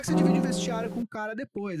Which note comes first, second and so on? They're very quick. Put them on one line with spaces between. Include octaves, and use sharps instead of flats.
F3 D#4 F#4 G3